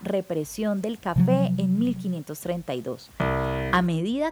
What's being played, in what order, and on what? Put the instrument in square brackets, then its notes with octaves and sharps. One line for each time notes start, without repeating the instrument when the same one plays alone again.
[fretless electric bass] C3 F3 F#3
[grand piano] C2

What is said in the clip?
represión del café en 1532. A medida